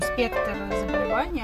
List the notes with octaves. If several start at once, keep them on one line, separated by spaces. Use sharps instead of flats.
F#4 D5
F#4
C5
A3 D5
D4
A3 C5
D4
D5
A4
E5